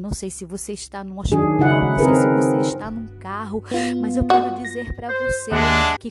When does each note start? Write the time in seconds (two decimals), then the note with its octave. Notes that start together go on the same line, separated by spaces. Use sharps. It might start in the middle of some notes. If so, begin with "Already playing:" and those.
1.32 D#3 F#3 D4 G#4
1.59 C#3 D#4 E4 F#5
1.98 C4 F4 G#4 A#4 B4
3.71 B3 F4
4.30 F#4
4.65 A#6
5.09 C5
5.52 D#2 G#3 D4 E5 F#5